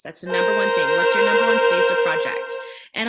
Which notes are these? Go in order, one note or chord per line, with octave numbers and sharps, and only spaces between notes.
A#4 C5